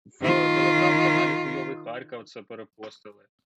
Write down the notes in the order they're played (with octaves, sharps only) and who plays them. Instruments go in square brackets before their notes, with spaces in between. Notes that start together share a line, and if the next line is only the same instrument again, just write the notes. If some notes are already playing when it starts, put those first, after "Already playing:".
[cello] D#3 F4